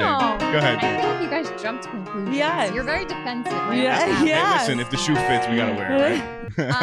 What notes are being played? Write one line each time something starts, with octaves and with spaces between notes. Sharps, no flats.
G#3 A#3 C#4
D#3 C4 D#4
D#3 D#4 F#4
D#3 D#4 F#4
A#4
C3 F4 G#4
A#3
F#3
F#3
D#3
G#3
D#3
D#3
A#3
F#3
D#3
D#3
F#4
C#3 F4 G#4
C#3
F#3
C#3
A#2
A#2
F3
F3
A#2 F#4 A#4
A#2
A#2
A#2
A#3
A#3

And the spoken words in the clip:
No. Go ahead, I feel like you guys jumped to conclusions. Yes. You're very defensive, right? Yeah, off the bat. Hey, listen, if the shoe Yeah. fits, we gotta wear it, right?